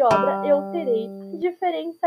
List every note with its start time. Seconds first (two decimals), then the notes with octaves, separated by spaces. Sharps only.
0.11 G3